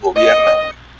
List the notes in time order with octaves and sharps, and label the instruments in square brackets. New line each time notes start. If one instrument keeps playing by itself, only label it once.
[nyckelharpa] D#5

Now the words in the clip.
gobiernan, güey.